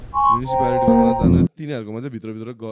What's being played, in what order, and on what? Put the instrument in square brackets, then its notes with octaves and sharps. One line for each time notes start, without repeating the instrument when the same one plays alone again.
[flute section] G#5 C6 C#6
C5 G5 A#5
[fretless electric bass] A#3
E1 F2